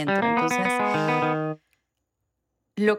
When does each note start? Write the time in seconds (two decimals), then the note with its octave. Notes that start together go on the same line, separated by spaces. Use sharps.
0.08 G3
0.22 A#3
0.37 B3
0.51 B3
0.65 B3
0.80 G#3
0.94 D#3
1.08 B3
1.22 D#3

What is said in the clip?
entro. Entonces, lo